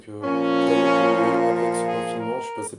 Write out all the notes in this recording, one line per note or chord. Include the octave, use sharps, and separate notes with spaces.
A#2 F3 C#4
G#4
A#4